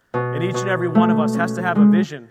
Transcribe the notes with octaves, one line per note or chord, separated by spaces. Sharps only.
B2
B2
A3
C#4
G#3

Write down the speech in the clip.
And each and every one of us has to have a vision,